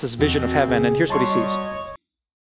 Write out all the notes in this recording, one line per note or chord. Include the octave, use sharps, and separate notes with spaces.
E2 B2 C4 F#4
C#2 G#4
F#3 G3 C#5 D#5 A5 C6 C#6